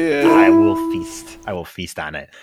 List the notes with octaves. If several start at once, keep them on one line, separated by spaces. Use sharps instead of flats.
E4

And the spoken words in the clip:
Yeah. I will feast. I will feast on it.